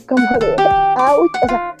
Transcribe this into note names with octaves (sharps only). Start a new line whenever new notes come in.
F#5
A4
G4
D6
F#5
F4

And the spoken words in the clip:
como de ouch, o sea,